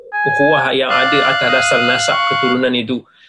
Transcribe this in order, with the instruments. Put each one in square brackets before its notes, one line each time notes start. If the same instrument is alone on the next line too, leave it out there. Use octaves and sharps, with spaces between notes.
[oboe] G#5
[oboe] D5 [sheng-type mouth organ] F5 F#6
[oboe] D#6
C#6